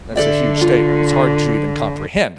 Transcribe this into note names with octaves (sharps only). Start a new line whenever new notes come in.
D3 A4 D5 E5
F4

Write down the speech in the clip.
That's a huge statement. It's hard to even comprehend.